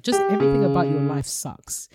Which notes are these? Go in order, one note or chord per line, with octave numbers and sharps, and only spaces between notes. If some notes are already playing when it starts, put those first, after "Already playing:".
G4
C#3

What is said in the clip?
just everything about your life sucks.